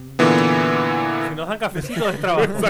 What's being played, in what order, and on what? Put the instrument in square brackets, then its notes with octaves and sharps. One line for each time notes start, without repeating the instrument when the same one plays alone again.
[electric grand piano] A#2 D3 E3 B3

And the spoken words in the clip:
Si nos dan cafecitos es trabajo.